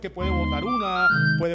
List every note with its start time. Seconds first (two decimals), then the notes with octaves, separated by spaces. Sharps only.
0.19 D#2 D3 G#3 B3 D#4 C6
0.65 D6
0.80 D#6
0.95 F6
1.10 C3 D#3 G#3 G6